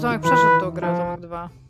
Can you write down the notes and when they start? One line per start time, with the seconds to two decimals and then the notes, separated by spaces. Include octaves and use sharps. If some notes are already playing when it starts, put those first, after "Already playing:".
Already playing: D#3
0.25 E3 B4
0.82 F3